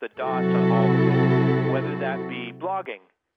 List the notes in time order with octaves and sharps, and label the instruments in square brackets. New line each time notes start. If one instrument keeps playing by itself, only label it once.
[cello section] C3 F#3 E4 F#4 A4